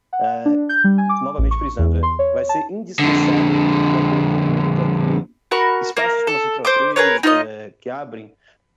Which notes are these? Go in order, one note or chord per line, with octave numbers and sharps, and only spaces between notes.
F#5
D4
G6
G3
G#5
D6
A1
C#6
E2
C6
C#5
A5
F2 D3
F#4 A#4 B5 C#6
A#3 A#4
A4
C5 C6 D6
G#4 A#4 B4 C#5
D#4 F4 C5 D#5